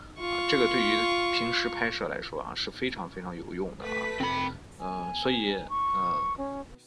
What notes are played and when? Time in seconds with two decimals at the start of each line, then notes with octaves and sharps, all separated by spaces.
0.20 F4 C#6
3.80 A3 B4 B6
4.21 F1 C4 B5
4.80 G#5
5.69 C#6
6.38 C#4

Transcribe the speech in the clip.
啊，这个对于平时拍摄来说啊是非常非常有用的啊，嗯，所以呃，